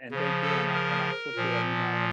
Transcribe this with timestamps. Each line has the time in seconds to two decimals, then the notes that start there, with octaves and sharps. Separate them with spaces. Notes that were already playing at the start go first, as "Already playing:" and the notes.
0.11 C#3 F3
0.42 A4
0.74 A#4
1.36 A#2 F3